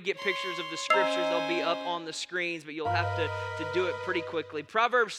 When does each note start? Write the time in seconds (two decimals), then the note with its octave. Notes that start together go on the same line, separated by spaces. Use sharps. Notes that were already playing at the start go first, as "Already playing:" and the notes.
0.17 C#5 C6
0.90 C#4 C5 D#5 G#5 A#5 E6 C7 F7
2.85 G2 A#4 B4 D#5 F5 B5